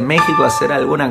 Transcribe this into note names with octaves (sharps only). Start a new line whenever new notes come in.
A5 D6 A6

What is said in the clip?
de México a hacer alguna